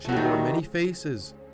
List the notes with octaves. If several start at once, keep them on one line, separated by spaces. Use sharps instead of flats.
D#3 F#3 G3 A3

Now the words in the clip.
She wore many faces,